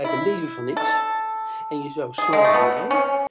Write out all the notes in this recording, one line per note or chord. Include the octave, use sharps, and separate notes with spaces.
E4
A4
G#4
G#3
A3
B3
C#4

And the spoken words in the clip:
eigenlijk een leven van niks. En je zou slavernij